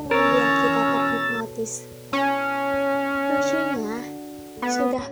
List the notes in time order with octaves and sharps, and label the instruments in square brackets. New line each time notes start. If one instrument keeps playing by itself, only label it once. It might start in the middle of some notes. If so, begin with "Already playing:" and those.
[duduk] C#4 [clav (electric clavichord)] A#4 [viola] C#5 A#5 [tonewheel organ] E6 A6
[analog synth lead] C#4
B3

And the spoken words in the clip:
membuat kita terhipnotis. Lucunya, sudah